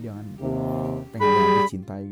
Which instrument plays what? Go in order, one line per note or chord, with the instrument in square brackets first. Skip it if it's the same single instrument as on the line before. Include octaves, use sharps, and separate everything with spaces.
[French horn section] D#2 C3
[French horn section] G3 G#4 [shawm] B5